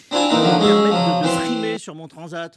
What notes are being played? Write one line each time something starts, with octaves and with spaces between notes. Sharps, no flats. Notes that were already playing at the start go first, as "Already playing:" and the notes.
C4 D4 E4 F4 G#5
E3 A#3 C4 D#4
D3 F3 F#3
G#3 C#4 G#4 E5
F3 F#3
E3 C4 C6